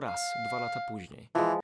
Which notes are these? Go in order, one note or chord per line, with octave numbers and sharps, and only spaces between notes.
F5
E3 F3 G#3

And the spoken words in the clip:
raz, dwa lata później.